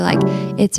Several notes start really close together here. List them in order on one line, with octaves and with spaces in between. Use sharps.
A3 C#3 E4 G3 F#3